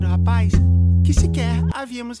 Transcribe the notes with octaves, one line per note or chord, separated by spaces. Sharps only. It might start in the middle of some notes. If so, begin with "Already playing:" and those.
Already playing: F2
F2
E2